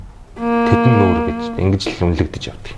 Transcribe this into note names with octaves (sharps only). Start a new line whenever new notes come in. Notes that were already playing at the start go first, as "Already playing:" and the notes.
A#3